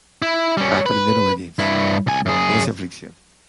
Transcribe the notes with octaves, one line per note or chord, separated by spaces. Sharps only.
E4
G3 C#4
B4
G2 E4
C2 G#5
F#2 G#4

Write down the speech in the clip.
a aprender obediencia, en esa aflicción.